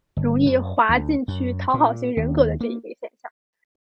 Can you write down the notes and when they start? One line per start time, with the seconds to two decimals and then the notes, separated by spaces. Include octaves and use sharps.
0.17 G1
0.46 F#2
0.89 D2
1.28 F#2
1.74 A#2
2.17 D#2
2.61 A#3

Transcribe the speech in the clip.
容易滑进去讨好型人格的这一个现象。